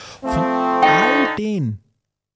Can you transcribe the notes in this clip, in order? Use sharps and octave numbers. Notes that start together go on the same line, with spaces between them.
F3 A3 C4
D3 D#4 G5